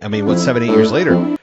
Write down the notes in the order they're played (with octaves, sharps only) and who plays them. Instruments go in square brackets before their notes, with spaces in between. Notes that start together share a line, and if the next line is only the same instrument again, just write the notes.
[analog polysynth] D4
[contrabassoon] F2 [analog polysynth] E4
[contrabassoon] A2 [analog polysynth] D4
[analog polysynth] D4
[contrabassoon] F2